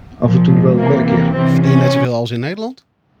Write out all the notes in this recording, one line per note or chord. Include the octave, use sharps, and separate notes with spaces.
A#2 F3
G#3
C3 E3 A#3
A#3
C3 E3 C4
C#4